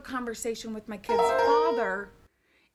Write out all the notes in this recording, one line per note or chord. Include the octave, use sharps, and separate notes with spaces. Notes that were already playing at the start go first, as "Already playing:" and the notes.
A#4
E5
C5
A#4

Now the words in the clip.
conversation with my kid's father?